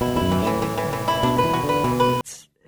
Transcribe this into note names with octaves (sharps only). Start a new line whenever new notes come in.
B2 E4
E2 E4
F#2
E3
A2 E3
E3
E3
E3
E4
B2 D4
B4
E3
F#4
D3
B4
B2 E3
B4